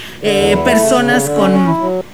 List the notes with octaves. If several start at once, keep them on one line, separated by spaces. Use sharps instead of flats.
D3
E2
E4
A3
C#3
C#3
D3
D3
C#4
C#4
E4
F#3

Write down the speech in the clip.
eh, personas con